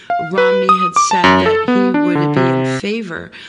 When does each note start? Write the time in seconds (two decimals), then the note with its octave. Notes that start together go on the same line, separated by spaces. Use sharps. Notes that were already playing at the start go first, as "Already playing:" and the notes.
0.10 F5
0.38 B4
0.69 D#6
0.96 D6
1.11 A5
1.24 F#2
1.46 A4
1.68 B3
1.94 D4
2.15 D3
2.36 C3